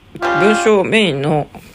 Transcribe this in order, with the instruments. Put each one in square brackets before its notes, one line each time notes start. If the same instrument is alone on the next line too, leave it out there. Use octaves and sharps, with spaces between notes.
[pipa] G3 C#4 G4 [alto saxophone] F4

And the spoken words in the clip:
文章メインの